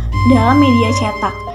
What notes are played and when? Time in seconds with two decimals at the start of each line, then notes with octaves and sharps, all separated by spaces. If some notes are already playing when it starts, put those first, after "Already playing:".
0.13 G2 C6